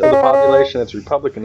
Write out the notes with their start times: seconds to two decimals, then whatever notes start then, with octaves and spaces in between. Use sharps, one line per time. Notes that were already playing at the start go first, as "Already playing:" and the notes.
0.03 D#4
0.13 C#4
0.23 C4
0.32 C#4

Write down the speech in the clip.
of the population that's Republican